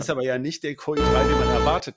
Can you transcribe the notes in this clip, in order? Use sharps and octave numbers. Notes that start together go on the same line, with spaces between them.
B1 A4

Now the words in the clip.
ist aber ja nicht der Core i3, den man erwartet.